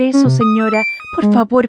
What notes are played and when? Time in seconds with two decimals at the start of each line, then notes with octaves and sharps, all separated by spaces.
0.13 C#4
0.25 C3
0.41 D#6
0.59 E6
0.74 D7
1.00 D#6
1.22 G#3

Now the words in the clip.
eso, señora. Por favor,